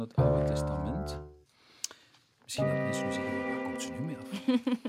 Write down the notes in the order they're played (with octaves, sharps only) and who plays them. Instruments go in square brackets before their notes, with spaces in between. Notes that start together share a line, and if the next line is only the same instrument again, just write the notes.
[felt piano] D2 C5 D5
[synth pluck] C#3 G3 [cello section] A#3 G4 B4 [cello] C4 [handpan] D#5